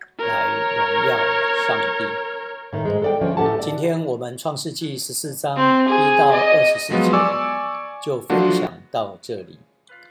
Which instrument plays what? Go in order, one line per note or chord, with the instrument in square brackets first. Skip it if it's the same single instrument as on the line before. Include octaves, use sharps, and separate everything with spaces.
[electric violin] A#4 C#5
[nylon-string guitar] A2 D#3
G#2 G#3
A4 D5 G5
D2 F3 C#4 D4
A2 G4 A4 F#5 A5
D5
[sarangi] C4
G#4
D#5
[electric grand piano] F3 F#3 G#3 B3 F4
D5 G#5 C#6 D6 E6
F3 F#3 A3 D4 F4 F#4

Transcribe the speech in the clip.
来荣耀上帝。今天我们创世纪十四章一到二十四节就分享到这里，